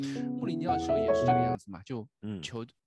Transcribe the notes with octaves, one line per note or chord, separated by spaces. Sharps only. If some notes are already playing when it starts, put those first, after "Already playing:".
Already playing: C#3
B3
E3
E2 F#5
E5
A3
C#5
B2
F#5